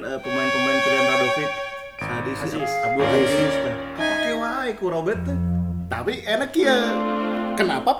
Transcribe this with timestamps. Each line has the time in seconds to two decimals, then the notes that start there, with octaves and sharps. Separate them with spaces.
0.24 C#5 G5
1.99 G#1 D7
2.60 G#4 F5
2.99 D#2 C#4 F4 A#4 C#5 D5
3.98 D#4 E5 G#5
5.14 F2
6.60 A3 C4 D4 F4